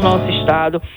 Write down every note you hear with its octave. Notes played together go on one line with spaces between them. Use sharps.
G#2 C3 A3 D4 F#4 D#5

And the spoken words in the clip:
nosso estado